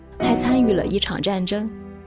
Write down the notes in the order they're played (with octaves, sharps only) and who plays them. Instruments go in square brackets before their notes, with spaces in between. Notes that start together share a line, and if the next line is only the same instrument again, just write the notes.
[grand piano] E2 B2 F#3 B3 D#4 D#5 F#5
D#5 F#5
G4 B4